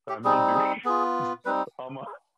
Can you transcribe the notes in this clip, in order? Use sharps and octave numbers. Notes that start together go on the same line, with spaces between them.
G4
G3 C4 D#4 G#4
G#4
B3 F4 G#4
G3 C4 D#4 B4